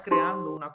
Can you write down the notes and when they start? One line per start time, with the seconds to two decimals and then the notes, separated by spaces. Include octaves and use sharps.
0.11 D#4 G4 C5 C6